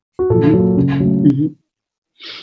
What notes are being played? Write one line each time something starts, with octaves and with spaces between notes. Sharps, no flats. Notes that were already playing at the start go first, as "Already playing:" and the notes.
F#4
A#2 A4
F#3 A#3
C#3
F#3 A3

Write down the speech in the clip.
Mhm. Mhm.